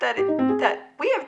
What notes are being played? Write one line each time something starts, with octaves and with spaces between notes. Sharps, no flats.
G4
D#4
C4
G#4